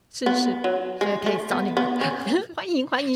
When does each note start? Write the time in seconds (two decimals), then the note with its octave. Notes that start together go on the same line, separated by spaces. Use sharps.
0.26 B3
0.64 F#3
1.01 G#3
1.26 A3
1.51 B3
1.77 B3
2.01 C#4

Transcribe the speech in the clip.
是是，所以可以找你们，欢迎欢迎。